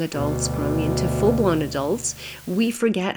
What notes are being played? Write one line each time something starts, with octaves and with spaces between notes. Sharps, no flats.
D2 B2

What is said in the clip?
adults, growing into full blown adults, we forget